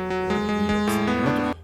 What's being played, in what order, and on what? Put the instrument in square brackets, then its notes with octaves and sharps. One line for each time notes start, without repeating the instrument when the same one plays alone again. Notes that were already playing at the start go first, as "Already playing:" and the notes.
Already playing: [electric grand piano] F#3
F#3
G#3
G#3
G#3
A2
B3
D4